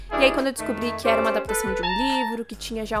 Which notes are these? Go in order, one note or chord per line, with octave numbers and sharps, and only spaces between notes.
B2 E3 G3 D4 E4 G#4
D#3 A3
A3 C#4 G4 C5 D5
A4 B4
A5 A#5